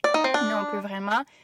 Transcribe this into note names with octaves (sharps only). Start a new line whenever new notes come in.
D5
D#4
C4
D4